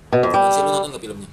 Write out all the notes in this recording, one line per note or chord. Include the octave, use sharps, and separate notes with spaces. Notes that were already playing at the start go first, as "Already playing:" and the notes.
B2
F2
G3